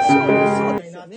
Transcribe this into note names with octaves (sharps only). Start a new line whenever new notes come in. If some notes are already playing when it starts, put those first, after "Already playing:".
Already playing: G5
C#3
G#3